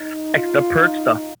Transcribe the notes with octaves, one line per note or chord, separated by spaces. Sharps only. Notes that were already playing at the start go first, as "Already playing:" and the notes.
Already playing: D#4
F4
D#4